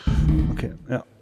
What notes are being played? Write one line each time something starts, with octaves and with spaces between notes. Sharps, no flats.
C#3
D#3
D#4
D3